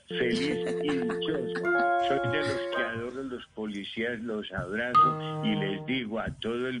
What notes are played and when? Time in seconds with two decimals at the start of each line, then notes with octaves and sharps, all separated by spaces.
0.11 F3 A4
1.63 F4 F5
1.75 C#5 G#5
2.73 C5 D#5 G5
4.95 D#3 D#6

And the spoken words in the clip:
feliz y dichoso. Soy de los que adoro los policías, los abrazo y les digo a todo el